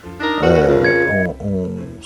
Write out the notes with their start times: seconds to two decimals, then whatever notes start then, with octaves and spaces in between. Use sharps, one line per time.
0.20 D4 D#4 A#4 D#5
0.42 A2 F#4 A#4
0.54 B3 C#4 F#4
0.67 F2 C#3 F4
0.84 G#6 C#7
1.08 D#5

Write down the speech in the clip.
é, um, um,